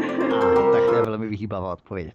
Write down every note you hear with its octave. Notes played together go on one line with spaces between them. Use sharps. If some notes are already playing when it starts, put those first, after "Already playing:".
Already playing: C3 F3 A3
D5
C5
A#4
A4 C5
C3 G3 G4 A#4
F4 A4